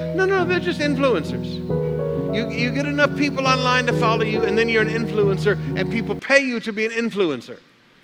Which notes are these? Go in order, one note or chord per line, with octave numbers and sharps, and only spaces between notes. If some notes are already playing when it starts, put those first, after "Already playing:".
Already playing: E2 B4 D#5
B2 F#3
E2
B2 F#3
D#2 G#4 B4
A#4 C#5
C#3 F#3
C#5 E5
D#2
C#3 F#3
D#2 A#4 C#5
D#3 F#3 G#4 B4
D#2 F#4 A#4
D#3 F#3
D#2
C#3 F#3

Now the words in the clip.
No, no, they're just influencers. You, you get enough people online to follow you, and then you're an influencer, and people pay you to be an influencer.